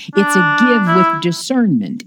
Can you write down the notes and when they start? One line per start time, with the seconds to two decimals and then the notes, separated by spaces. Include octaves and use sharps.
0.16 D4
0.88 E4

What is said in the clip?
It's a give with discernment.